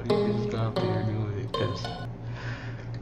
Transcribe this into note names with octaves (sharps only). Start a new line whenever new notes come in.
G#3
F#3
C5
F#5